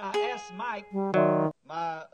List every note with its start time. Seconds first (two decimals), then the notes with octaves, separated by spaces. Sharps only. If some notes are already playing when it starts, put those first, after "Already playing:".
0.14 G#4
0.92 G3
1.14 D#3 F#3 D5 E5 C6